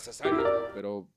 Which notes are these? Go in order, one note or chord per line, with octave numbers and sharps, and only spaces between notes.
G4
E4
A#4
D5